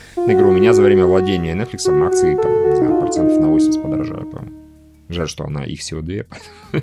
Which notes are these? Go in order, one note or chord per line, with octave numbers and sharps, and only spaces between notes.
F4
F#4
F#4
F#4
A4
F#4
D#4
F4
D#4